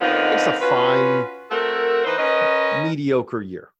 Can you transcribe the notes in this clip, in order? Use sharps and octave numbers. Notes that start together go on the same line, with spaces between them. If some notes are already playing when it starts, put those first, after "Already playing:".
F2 D3 D#3 F3 B3 D#4
C#4 F4 F#4 B4
A3 C4 F#4 A4 A#4
E3 D#4 B4 C5
C#4 A#4 B4 D#5